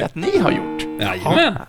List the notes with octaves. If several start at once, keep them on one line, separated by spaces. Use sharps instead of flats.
G4
F4
D#2 D#3 D#4